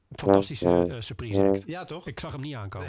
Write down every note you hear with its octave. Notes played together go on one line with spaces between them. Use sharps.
G2
F2
G2